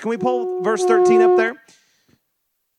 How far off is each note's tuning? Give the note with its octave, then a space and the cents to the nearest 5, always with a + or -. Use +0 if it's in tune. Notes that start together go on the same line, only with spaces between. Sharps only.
F#4 -20
F#4 -40